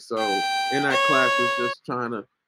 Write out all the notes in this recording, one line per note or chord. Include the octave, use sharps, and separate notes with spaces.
G5
C#5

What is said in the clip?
So in that class was just trying to